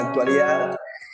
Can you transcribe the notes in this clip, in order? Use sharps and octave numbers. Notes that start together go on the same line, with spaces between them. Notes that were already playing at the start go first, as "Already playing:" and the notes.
Already playing: G#3 C#4
F#3 C#5
C#3
F#3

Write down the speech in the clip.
actualidad